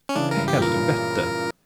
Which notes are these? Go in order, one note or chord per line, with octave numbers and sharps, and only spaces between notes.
C#4
C#3 E3 D4
A#4
G2
G4
A#2 A#4